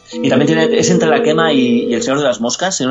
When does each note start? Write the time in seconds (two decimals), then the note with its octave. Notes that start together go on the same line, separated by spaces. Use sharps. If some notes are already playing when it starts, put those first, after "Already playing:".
0.11 A#3 E4 B4
0.22 A#4
0.32 G#4
0.41 A#4
0.57 A#4
0.98 G#4
1.04 A#4
1.50 A#4
1.79 B4
1.87 A#4